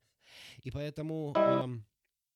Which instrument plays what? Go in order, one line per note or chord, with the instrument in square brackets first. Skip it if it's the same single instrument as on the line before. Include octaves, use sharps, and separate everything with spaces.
[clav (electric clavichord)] G3 E4 [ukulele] D#5